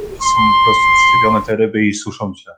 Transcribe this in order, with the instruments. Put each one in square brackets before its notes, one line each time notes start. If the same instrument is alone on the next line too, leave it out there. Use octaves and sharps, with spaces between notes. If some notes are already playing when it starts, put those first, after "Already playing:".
[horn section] C6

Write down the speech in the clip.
są po prostu przyczepione te ryby i suszą się.